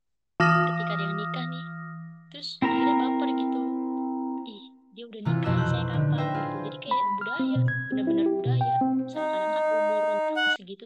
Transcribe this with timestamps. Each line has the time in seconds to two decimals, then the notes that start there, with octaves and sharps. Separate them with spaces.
0.40 E3 D6 D#6 F6 A#6
2.62 C4 E4 A#4 A#5
5.25 C3 E3 F4
5.44 B1 F2 B2 F#4 C5 E6
5.57 F#6 G6
5.93 A2 D3 D#3
6.18 B4 C5 E5 G5 A#6
6.34 F4 G#4
6.91 B5
7.21 F6
7.39 C4
7.56 B2
7.68 G#6
7.92 C4
8.07 E4
8.26 G4
8.46 B2
8.61 G5
8.81 C4
9.15 D#4
10.36 F#5